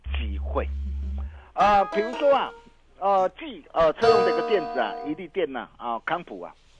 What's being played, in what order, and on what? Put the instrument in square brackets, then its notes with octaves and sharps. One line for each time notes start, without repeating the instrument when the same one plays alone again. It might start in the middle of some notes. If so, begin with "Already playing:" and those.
[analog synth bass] C#2
[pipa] G#4
E4
A#4
[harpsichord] A#3 B3 D#4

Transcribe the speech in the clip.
机会，啊，比如说啊，呃，继呃车用的一个电子啊，一利电呐啊康普啊，